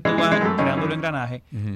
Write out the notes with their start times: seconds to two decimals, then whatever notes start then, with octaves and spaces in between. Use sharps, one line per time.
0.05 E3 G#3
0.18 E3 G#3
0.32 G#3
0.41 F#2 A3
0.59 F#2 C#4 D#4
0.77 E3